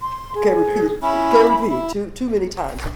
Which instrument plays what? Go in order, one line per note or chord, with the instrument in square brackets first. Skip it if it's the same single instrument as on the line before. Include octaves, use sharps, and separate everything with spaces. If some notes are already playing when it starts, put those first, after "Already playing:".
[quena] C6
G#4
[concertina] C#4 E4 [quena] B5
[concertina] E4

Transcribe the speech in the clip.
can't repeat it. Can't repeat it too too many times.